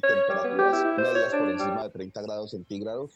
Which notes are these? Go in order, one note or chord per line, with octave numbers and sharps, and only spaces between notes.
C#5
G3
B3
G4
E4
E4
C5
C#5
D4
G3